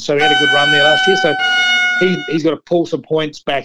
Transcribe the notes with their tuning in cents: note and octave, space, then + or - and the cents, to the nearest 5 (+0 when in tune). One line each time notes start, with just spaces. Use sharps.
F#5 +40
F#5 -35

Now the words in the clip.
So he had a good run there last year. So he, he's got to pull some points back.